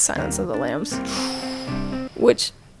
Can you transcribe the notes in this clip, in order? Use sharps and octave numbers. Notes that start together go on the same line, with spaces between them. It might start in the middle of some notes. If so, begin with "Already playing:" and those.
D#2 D#3 G3 A#3 C4
D4
C2 C3 G3 A#3 C4
C4
C4
C2 C3 G3 D4
C4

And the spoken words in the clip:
Silence of the Lambs. Which